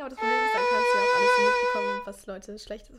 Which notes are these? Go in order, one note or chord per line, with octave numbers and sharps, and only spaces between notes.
A4
B4